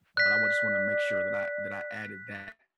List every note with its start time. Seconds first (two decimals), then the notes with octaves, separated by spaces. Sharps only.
0.17 D5 F#6 B6